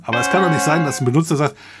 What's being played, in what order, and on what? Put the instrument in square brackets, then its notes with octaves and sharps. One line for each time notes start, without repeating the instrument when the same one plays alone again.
[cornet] C#4 [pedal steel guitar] C5 [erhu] F#5